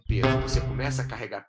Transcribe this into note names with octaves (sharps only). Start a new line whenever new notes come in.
A#2
C3
C3
C3